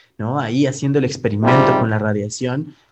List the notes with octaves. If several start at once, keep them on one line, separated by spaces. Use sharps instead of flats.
G#2 C3 F3 G3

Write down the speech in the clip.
¿no? Ahí haciendo el experimento con la radiación,